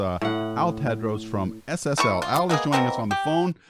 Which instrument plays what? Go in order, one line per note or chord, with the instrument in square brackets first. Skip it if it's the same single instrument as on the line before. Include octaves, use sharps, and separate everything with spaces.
[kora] A2 F#5
[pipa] A3 E4 C#6
F4
G#3 A#3 B3 G#4
B2 E3 C4 A#4
G4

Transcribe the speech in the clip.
uh, Al Tadros from SSL. Al is joining us on the phone.